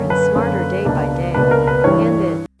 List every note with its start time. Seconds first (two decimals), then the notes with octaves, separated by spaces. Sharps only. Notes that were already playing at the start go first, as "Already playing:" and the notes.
Already playing: F#2 D3 A#3 C#4
0.10 B4
0.35 F#2 D3 A#3 C#4
0.85 C#2 B2 A#3 D4
1.34 C#2 B2 A#3 D4 B4
1.51 A#4
1.67 B4
1.84 G2 E3 G3 C#5